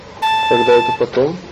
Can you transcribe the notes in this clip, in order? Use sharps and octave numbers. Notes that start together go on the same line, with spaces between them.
A5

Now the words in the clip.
когда это потом.